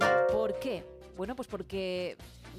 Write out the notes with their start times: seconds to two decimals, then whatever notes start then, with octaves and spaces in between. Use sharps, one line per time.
0.01 F#4 A#4 C5 D5 F5